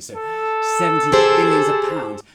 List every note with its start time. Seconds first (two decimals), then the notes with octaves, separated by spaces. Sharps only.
0.16 A4
1.12 G4 G#4 C5